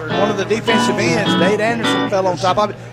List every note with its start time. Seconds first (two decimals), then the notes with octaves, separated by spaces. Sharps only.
0.09 A2 E3 G#3 A3 C#4 F4
0.68 G#3 A#3 D4 F#4 B4
0.87 G#3
0.98 F3
1.06 E3
1.25 A2 E3 F#3 A3 C#4 E4
1.84 A3 C#4 F#4 B4 D5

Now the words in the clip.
one of the defensive ends. Dade Anderson fell on top of it.